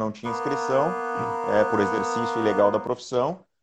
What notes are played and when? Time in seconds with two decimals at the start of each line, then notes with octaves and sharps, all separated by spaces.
0.25 A#3 B3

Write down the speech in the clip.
não tinha inscrição, é, por exercício ilegal da profissão,